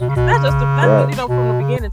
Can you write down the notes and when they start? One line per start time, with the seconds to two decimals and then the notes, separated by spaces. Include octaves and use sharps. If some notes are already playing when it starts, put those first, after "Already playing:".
0.01 B2
0.09 C#3
0.16 B2
0.33 C#3
1.29 B2
1.61 C#3